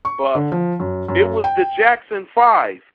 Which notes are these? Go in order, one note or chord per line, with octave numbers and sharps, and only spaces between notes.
C#6
D3
F3
F#2
F#2
G5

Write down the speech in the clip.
buffs it was the Jackson Five,